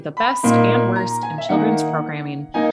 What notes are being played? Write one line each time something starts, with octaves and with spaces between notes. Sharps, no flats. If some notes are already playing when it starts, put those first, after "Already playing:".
B5
A#2 A#3 D#4
A#5
G#5
E5
D#3 A#3 D#4 F#5
A#3 D#4 G#5